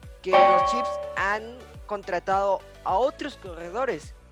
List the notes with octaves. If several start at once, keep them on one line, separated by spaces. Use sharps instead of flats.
C#5 D5 G5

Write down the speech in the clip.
Que los Chips han contratado a otros corredores.